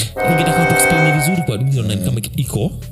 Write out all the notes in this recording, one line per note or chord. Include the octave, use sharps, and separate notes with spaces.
G2 C3 C5 D#5 F#5